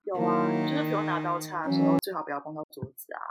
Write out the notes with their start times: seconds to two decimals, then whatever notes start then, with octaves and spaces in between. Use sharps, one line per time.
0.17 D#3 F#3 A#3 E4 A#4
1.66 E3 F#3 C#4